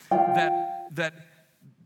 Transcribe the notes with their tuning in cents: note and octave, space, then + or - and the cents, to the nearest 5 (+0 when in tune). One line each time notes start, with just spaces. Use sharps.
F4 +0 G5 -10